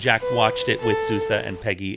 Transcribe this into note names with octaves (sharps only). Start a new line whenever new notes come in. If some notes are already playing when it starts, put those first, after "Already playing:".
B4
A4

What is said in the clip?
Jack watched it with Sousa and Peggy